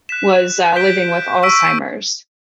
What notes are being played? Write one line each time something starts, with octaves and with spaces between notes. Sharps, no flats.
F#6 B6 E7
G6 B6 D7 G7
C#6 E6 B6 D7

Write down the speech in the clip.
was uh, living with Alzheimer's.